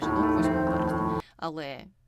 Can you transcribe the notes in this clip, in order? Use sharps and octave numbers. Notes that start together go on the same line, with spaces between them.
D#2 A2 D#3
A3
F2 F3
C4
A2
A2